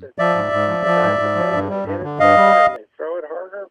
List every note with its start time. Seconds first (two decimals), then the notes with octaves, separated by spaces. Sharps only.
0.18 F3 D5 E5
0.35 G#2
0.52 G#2
0.68 F3
0.86 F3
1.03 G#2
1.19 G#2
1.35 F3
1.52 G2
1.69 G3
1.86 G2
2.03 D3
2.20 G2 D#5 F5
2.36 G3